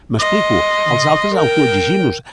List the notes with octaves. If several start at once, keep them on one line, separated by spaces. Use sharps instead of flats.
D#5 C6
A#4 G5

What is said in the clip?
M'explico. Els mm. altres autoexigim-nos.